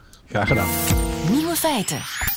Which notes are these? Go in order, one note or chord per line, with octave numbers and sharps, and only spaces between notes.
F2 D3 E3 A#3 C7